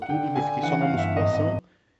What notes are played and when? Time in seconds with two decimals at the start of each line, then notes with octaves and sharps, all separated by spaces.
0.02 F#5
0.09 D3 G5
0.35 D3 G#5
0.63 E3 F#5
0.81 F5
0.89 G1
0.98 E5
1.16 G#1 D#5
1.35 D#5